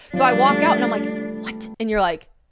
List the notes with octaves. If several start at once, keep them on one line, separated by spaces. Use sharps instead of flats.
F3 D4
G3
A3
A3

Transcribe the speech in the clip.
So I walk out and I'm like, what? And you're like,